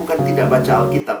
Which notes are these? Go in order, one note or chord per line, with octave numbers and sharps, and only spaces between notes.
C#3 F#3
D2
C#3 F#3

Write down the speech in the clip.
bukan tidak baca Alkitab,